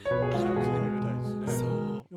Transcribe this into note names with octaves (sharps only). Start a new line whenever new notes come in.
C#5
B2 B4
G#4
G#3 F4
F#4
B2 G#4
G#3
B2
G#3
B2 A#4
G#3